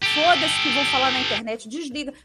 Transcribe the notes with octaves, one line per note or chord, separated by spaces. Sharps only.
G4 A4